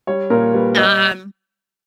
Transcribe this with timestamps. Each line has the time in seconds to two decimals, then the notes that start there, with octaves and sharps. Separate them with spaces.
0.07 G3 C#5
0.30 A#2 A#4
0.54 G3 B4
0.77 G3 D#5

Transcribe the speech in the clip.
Um,